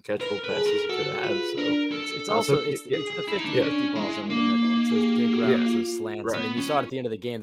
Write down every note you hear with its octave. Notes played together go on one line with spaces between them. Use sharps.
A#4 B4
B4
A4
G#4
A#4
F#4 A4
F4 B4
D4 A#4
A4
G#4
G#4
E4
D#4
D4
C#4 D4
G#3 E4
A#3 D4
D#4
G#4
G4
F#4
F4
B3
C#4